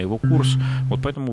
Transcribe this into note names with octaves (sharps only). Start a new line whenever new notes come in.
C3